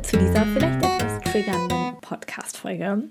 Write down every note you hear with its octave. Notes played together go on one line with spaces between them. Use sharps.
F2
G#3
C3
F#4
G#2
F#4
B4
B3